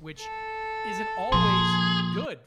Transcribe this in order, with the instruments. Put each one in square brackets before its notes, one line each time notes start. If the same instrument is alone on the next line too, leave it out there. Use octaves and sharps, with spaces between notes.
[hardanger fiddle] A4
[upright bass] A#2 F3 [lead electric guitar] G#4 [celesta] C6